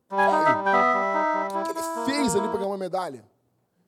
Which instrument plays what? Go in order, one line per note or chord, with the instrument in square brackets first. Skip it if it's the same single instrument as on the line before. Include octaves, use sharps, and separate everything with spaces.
[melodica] G3
G#5
D#4
E5
G3
G5
B3 E5
G3
D#4
G3
E4
E4
A#3
A#3
E4